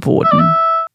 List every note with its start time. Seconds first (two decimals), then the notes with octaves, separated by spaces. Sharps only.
0.24 E5
0.31 D5
0.39 E5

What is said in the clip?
Boden.